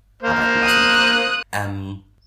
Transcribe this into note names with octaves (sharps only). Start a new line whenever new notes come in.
A#3 C5
D#6 F#6